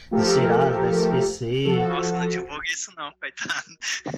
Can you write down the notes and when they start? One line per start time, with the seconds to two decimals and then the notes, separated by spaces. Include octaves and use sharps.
0.11 F3 A3 G4 A4 A#4
1.65 F3 F#4 A4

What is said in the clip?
do Serasa, da SPC. Nossa, não divulgue isso não, coitado.